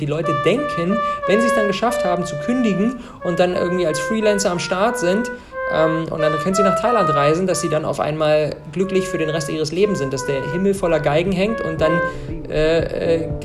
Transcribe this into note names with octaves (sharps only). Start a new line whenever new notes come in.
D5
D5
D5
C#5
D5
D5
C#5
C5
C5
B4
A#4
B4
C5
D5
E5
D#5
D5
C#5
C5
B4
B4
C#5
C5